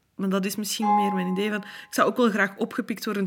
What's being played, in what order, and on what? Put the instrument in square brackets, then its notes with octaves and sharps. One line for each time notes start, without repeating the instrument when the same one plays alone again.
[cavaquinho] G#4 C5 A5